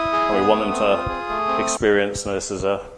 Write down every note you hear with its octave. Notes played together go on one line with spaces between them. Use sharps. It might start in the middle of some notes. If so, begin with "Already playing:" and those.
Already playing: E4 D#6
G#4
B3
A3
C4
F4
G#4
A3
C4